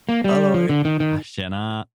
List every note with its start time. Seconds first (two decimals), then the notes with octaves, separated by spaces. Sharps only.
0.09 A#3
0.24 G3
0.54 F3
0.69 D3
0.85 D#3
1.00 D#3